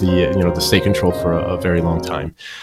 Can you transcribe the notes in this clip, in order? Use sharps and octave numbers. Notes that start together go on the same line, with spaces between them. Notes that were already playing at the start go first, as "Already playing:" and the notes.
Already playing: C2 C3 F3 C4
C5
C5
D#2 C#3 F#3 A#4
C5
F#1 F2 C#3 D#5
C5
C#5
F2 C#3 F#3 A#4